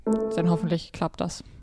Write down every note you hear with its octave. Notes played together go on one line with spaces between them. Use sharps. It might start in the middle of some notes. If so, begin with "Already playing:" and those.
A3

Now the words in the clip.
dann hoffentlich klappt das?